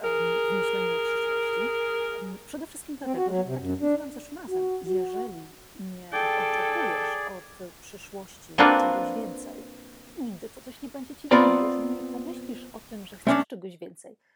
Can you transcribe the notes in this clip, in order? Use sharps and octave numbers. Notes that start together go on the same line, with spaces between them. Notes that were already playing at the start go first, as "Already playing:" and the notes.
G#4 A#4
C4
F#4
F#3
C3
F#2
D4
F#4
F#4
G#4 A4 D5 G5
A#3 C4 D4 F4 F#4 B4
B3 C4 F4 D5 A#5
A3 C#4 D4